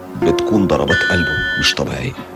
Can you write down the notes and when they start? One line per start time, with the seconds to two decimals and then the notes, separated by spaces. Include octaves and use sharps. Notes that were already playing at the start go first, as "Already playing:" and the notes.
0.22 F4
0.88 F#6 A6 G7